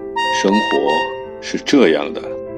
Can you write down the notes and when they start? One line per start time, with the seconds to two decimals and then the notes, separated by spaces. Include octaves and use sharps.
0.16 A#5
0.51 A#5
0.86 A#5